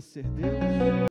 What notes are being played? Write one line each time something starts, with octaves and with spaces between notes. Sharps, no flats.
B1
B1 C#4
F#3 C#4
B2 B3